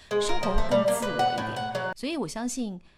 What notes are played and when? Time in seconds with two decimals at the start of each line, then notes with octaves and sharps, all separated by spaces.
0.11 G#3
0.29 A#4
0.43 F3
0.58 A3
0.71 G3
0.88 A#3
1.02 B4
1.19 F#5
1.38 A2
1.56 F#5
1.75 F#3